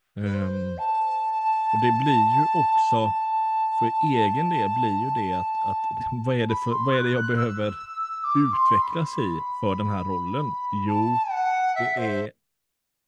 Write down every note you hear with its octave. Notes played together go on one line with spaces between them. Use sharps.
B4
C5
A5
A5
B5
C6
F#6
F#6
E6
D6
C6
B5
A5
F#5
E5
C5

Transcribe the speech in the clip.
Ehm, och det blir ju också, för egen del blir ju det att, att vad, är det för, vad är det jag behöver utvecklas i för den här rollen? Jo, det är